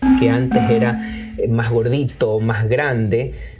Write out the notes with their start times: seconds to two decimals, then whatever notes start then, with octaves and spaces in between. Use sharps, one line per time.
0.02 C4
0.51 A3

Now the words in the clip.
que antes era eh, más gordito, más grande,